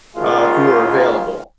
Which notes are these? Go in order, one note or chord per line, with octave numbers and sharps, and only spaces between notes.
G#1 D#2 C#3 G#3 F4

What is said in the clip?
uh, who are available.